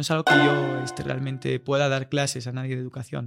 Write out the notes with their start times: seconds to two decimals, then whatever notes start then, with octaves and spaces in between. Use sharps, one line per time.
0.27 D4 F4 C5 F#5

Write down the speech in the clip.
es algo que yo este, realmente pueda dar clases a nadie de educación.